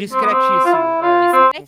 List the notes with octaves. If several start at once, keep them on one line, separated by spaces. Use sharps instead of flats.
C4
B3
C4
F4
E4
F4
C4